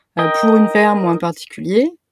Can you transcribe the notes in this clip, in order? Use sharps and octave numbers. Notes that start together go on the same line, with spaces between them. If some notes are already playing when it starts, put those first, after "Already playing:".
A#4 D#5 G5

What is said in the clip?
pour une ferme ou un particulier